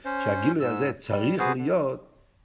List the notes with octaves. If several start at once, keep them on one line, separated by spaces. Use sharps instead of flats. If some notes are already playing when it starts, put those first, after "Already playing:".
C#4 C5
G#2 E6
G3
B3 F#4 G#4 B4 C5
D3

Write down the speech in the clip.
שהגילוי הזה צריך להיות,